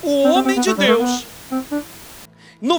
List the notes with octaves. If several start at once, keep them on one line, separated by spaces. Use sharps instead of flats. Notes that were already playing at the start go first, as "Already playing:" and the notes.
C4
C4
C4
B3
A3
G3
A3
B3
C4
D4